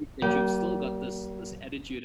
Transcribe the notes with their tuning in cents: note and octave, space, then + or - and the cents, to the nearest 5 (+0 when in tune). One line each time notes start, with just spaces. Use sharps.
G3 -45 A#3 +5 G5 -25